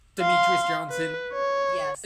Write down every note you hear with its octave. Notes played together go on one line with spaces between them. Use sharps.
F5 C6
B4
C#5